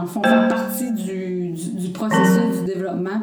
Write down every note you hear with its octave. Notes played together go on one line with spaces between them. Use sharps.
G3 A#3 C5
E3 F#3 C4 A#4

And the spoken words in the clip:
le fond, faire partie du, du, du processus du développement,